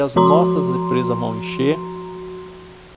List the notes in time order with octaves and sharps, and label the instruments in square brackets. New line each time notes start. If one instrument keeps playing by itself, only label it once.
[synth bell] F3 F#4 A#5 C6